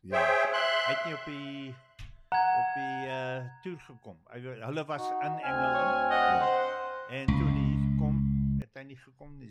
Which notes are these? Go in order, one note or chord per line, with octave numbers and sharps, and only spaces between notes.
G#4 C5 C#5 E5 G5
E5 C6 F#6
F#5 A#5 G#6
D#4 F#4
D2 C4 G#5 F6
C#5
D#5 F#5
C5
C#2